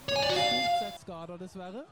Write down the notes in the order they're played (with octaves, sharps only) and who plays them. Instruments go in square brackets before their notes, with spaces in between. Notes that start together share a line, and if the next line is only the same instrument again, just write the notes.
[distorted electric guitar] C#5
G#5
D5
F#4
F5